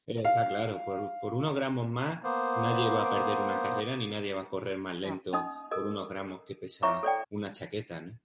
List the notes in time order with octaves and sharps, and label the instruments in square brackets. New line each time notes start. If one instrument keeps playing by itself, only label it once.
[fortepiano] F5
[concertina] A#3 B3 C5
[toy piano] C#4 D#4 D#5 D#6
A4 A#4 D#5
E4 C#5 E5 A#5 C#6 D6
A4 C#5 D5 G5